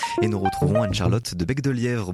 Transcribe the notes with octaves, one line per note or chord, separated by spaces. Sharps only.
A#5
F4
G5
D3
D#5
G#1
A#2